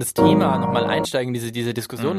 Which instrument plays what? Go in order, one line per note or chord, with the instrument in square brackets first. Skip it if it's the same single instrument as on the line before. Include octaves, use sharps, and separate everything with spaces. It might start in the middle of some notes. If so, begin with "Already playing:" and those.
[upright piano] G#1 G#2 D#3 F#3 A#4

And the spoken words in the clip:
das Thema nochmal einsteigen, diese, diese Diskussion mm.